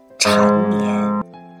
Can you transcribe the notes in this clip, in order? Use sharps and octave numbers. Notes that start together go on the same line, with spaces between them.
G#2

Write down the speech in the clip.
缠绵，